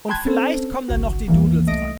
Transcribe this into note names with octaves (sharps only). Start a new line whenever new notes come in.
G5 A5 B5 C6 F#6 G#6
C4 C#4 A4 C5
G1 C2 F#4
A#1 E2 A#2 E3 A#3
C2 A3 D#5 D#6 A#6 D7